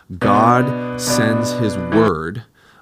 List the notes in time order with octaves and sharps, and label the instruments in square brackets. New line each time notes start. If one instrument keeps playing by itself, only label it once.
[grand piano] B2 B3 D4
B2 B3 D4
E3 A3